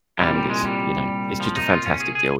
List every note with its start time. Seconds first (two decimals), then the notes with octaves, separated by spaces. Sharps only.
0.19 C2 A#2 G3
0.35 G3
0.50 G#3
0.65 G3
1.40 F3
1.55 D#4
1.70 F4
1.85 C#4
2.00 G#4
2.15 G#4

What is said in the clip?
and it's you know it's just a fantastic deal.